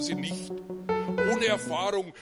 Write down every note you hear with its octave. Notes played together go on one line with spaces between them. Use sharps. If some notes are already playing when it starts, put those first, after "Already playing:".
Already playing: D4
F#3
F#3
F#3
F#3
F#3 A4
F#3
B4
A3
B2
B2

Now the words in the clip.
sie nicht. Ohne Erfahrung.